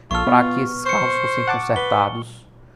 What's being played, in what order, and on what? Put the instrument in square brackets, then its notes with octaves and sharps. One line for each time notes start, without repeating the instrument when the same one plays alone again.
[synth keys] A#1 A4 [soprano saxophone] F4 [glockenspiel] C#6 F6
[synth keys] B3
[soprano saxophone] C5 [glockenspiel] C#6 C#7
[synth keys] F#5 A5 D6
[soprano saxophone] B4 [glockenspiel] G7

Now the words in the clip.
para que esses carros fossem consertados